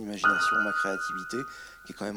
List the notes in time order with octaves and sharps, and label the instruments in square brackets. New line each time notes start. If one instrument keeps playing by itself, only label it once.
[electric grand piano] D#6 F6 F#6